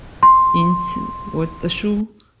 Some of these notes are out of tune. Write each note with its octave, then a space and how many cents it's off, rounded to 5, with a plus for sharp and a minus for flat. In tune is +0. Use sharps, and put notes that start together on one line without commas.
C6 +5